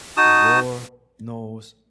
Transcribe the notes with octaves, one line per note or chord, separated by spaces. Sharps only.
D#4 F#4 A5 D#6